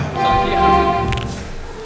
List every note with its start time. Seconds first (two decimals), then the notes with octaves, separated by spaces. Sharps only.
0.14 A#2 G3 B3 F4 G4
0.54 C#2 C#3 F#3 A#3 F4 G4
0.95 C2 A#2 F3